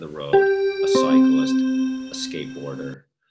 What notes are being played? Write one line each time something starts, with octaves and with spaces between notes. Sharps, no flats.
G4
C4